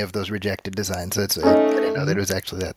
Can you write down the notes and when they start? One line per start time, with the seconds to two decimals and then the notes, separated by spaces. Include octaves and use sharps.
1.43 A3 C#4 D#4